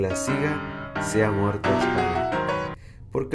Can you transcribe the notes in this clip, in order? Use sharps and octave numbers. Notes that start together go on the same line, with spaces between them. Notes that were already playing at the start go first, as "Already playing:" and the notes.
C#4 D#4
F#2 D3 G3
G2 D#3 G3
E2 B2 F#3 D4 E4
F4 G4
F#4 G#4
E4 F#4
G#2 D#3 F#3 A#4 C5
B4 C#5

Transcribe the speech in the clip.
la siga sea muerto a espada. Porque